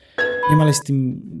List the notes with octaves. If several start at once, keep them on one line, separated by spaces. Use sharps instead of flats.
B4 G#6
B5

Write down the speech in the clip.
Nemali s tým